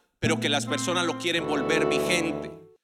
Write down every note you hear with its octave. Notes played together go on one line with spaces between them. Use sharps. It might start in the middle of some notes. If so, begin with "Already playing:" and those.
A#2 A3 B3
C4
D2 G2 D#3 E3 F#4 A4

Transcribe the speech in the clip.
pero que las personas lo quieren volver vigente.